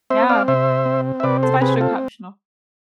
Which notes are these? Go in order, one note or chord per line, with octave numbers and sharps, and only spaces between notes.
C4 C5 E5
D5 F5
C3 C5 E5
C4
E5
C3 B4 D5
A4 C5
C4 G#4 B4
F4 A4